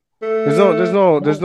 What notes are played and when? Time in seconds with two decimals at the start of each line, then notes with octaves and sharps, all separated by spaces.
0.22 A3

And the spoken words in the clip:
There's no, there's no, there's hmm.